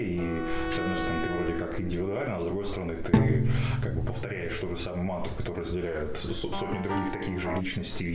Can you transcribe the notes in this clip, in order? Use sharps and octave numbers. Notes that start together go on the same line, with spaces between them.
E3 F#4
A2 C3 A3
G3 F4
A4
D4 G4 A#4
F#3 G#3 E4